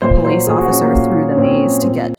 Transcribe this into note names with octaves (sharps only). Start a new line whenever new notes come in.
A#2 C5
F#3 C5
A#2 G#4
F#4
F#3 C#4
A#3
A#2
F#3
C#4
A#2 C4
F#3
A#2 C4